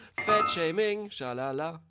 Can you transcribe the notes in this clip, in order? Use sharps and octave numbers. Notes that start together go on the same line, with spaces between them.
C7
D#6
E6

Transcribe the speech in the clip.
Fat-Shaming, schalala.